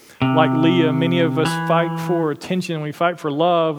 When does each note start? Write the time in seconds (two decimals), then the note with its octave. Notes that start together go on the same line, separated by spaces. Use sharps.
0.22 C3
1.45 E3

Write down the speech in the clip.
like Leah, many of us fight for attention, we fight for love.